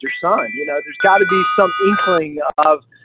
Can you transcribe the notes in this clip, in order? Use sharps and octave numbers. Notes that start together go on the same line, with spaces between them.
B6
D7
F#6
D7
D#6
G6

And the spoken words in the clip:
your son. You know, there's got to be some inkling of